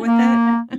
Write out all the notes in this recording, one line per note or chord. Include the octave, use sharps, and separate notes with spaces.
A#3